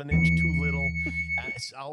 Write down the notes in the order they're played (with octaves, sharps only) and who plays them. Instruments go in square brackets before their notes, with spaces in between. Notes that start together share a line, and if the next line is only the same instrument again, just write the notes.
[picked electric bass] D#2 E3 [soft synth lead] C#7